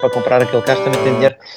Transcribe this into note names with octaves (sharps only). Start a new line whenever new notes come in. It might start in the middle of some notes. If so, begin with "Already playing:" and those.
Already playing: B4
D4
D4
G3
A2